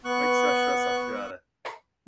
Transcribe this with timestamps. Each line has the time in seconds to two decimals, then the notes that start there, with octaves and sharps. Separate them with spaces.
0.05 B3 C#6 F#6